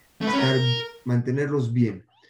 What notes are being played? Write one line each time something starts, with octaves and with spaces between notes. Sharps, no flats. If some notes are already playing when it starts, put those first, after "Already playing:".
A3
B4
C#4
A#4